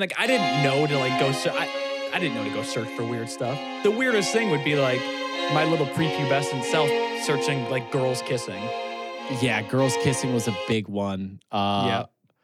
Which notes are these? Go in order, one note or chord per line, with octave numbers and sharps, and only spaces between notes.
C4 F4 G#4 F5
C4 F4 G#4 F5
D#5
C#4 G#4 C#5
C#4 F4 G#4 C5
C#4 F4 G#4
C4 F4 G#4 C#5
C5
C4 F4 G#4 C#5
A#4
C#4 G#4 C5
C#4 F4 G#4
C#4 F#4 A#4
A#3 C#4 G#4
C4 F4 G#4
A#3 F4 G#4 C5
A#3 F4 G#4
A#3 C#4 G#4
C#4 F4 G#4 A#4
C5
G#4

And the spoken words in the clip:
Like I didn't know to like go ser- I I didn't know to go search for weird stuff. The weirdest thing would be like my little prepubescent self searching like girls kissing. yeah girls kissing was a big one uh Yeah.